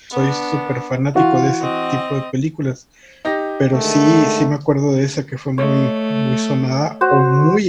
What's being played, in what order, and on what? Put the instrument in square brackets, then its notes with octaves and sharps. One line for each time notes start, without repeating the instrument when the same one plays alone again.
[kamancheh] B3 D4
[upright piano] E3 F#4 [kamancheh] F4
[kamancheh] C4 D#5
[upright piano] D#4 G4 A#6
[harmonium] G#2 D3 D#3 [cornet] A3
[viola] A3 [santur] C#5 D#5
[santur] F#4 C5